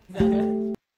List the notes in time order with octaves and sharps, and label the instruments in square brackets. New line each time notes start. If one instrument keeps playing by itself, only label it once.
[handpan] A3 G4